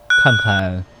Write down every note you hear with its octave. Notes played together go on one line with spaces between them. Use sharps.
F#6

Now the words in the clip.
看看